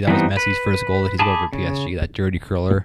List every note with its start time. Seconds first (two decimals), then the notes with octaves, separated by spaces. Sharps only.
0.08 E3 G3 B3 C4 D#4
0.37 B4
1.19 G#4 A5 B5 D6
1.53 C#3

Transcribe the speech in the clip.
That was Messi's first goal that he scored for PSG, that dirty curler.